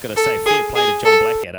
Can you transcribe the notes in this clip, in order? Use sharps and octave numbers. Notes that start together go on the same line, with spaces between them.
A4
G#4
G#4
A4